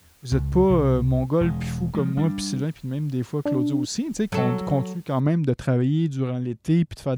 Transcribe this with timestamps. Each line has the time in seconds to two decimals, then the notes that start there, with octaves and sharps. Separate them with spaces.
0.32 C#2
0.70 C2
1.41 E1 G#3
1.95 F3 G#3
2.17 G3 D4
3.45 D4
4.32 F#3 A4